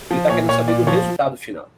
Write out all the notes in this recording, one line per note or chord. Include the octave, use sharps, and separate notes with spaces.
F3
A#2 C#5
A#2 C#5
A#2 D5
F3 C#5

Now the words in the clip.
Ele está querendo saber do resultado final.